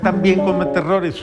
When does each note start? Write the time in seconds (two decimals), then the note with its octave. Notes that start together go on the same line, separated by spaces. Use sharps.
0.03 A3
0.12 C#3 G3
0.38 D4
0.51 C#4
0.65 C#3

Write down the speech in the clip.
también comete errores,